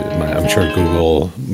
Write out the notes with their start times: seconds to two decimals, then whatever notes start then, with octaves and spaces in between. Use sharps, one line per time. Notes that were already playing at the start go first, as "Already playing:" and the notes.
Already playing: G#3
0.10 D#3
0.27 D#3
0.44 G#3
0.61 G#3 C#5
0.70 C5
0.77 D#3 A4
0.86 C5